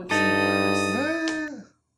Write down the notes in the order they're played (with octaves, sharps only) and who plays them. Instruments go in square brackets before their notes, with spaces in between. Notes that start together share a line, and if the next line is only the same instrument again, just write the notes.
[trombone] G2 [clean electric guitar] D#4 A4 [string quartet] D#6 [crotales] A6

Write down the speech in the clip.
We've seen worse. Eh,